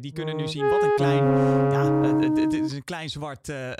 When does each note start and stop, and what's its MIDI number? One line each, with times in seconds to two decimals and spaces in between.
0.09 0.49 51
0.58 0.95 68
0.99 2.40 49
0.99 1.18 62
1.22 1.66 60
1.81 2.66 63